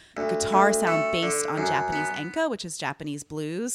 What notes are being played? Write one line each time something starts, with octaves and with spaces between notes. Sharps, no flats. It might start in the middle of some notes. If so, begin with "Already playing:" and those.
D2
D2
A3
D3
F#2
B3